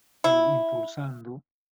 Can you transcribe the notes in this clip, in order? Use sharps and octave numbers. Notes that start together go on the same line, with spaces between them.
E4